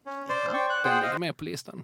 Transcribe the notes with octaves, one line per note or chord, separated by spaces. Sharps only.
C#4
C5 D5
D5 G5 C#6
F#6
G#4 C5 F#5 G5
D#5 F5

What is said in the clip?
Jaha. Den ligger med på listan.